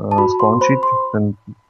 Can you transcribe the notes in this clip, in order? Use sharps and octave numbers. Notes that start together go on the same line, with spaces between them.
A5
F#4 B5
C6
C5 B5
C6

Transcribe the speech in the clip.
skončiť. Ten,